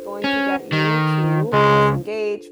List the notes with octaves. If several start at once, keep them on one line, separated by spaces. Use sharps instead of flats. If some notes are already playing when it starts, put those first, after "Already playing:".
C#4
D#3
C#2 G#3